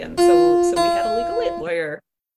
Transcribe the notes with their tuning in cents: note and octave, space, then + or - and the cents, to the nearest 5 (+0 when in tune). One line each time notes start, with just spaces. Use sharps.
F4 +0
F4 -35